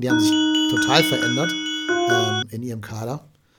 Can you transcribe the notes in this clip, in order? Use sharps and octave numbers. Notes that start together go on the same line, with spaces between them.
D#4 F#6
F#7
F#7
F#6
C#7
F#6
F#6
F#7
F4 F#6
F#4 F#6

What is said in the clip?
Die haben sich total verändert ähm, in ihrem Kader.